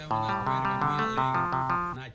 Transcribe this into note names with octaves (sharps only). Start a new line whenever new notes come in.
A2
G3
C3
G3
D3
A3
C3
F3
C3
F3